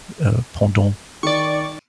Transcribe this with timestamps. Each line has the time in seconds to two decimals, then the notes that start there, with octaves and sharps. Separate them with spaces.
1.23 D#3 D5 C#6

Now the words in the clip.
äh, Pendant.